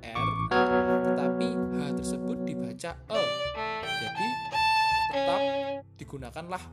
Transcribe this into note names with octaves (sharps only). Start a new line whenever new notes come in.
A1 C#6 D6
F#3 B3 C#5 F6 G#6
D5
A3
G5
A5
A5
C#4